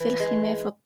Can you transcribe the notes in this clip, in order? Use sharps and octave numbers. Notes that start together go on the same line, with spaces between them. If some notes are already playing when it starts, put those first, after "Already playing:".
Already playing: E3
G#3